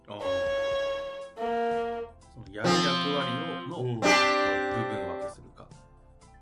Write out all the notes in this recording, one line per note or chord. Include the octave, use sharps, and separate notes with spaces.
C#5
A#3
F3 C4
C4 D4 G4